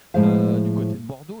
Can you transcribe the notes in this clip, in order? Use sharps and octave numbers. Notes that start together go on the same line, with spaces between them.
A2 F3 G#3 C5 F5